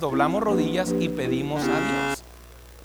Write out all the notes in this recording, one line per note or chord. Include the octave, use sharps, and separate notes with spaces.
C4 E4 G#4
F3 A#3 D4 G4 B4
F3 A#3 D4 G4 B4
B3 E4 G4
D3
C#3 B3 E4 G4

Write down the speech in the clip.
doblamos rodillas y pedimos a Dios.